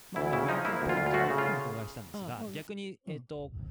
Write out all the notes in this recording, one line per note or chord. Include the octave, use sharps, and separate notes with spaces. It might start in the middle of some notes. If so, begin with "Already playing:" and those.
D2 E4
C#3 E4
F3 D#4
A#3 E4
D2
F4
D2
F4
A3 F#4
C#3
F4